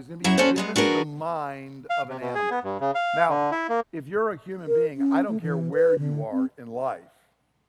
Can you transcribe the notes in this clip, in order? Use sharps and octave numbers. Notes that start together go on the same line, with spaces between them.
F#2 F#3 E4 E5
C#4 F#4 A4 C5 D5
G3 G#3 B3
D4 F#4 G#4 A#4 B4
F5
C3
B2
G#4
B3
G2
C#3
F5
D3
E4
A#3
A#4
C#4
A3
E3
B4
D3
C4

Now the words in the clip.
He's going to be given the mind of an animal. Now, if you're a human being, I don't care where you are in life,